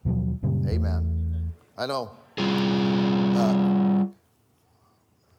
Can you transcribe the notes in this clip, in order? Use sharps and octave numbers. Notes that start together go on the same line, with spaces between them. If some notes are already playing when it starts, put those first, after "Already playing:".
D#2 B2 F3 F#3
F#2 A#2 C#3 G3
E2 A3
G3 F4 G#4